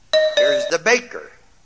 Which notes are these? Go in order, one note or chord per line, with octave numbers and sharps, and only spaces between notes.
D#5
D5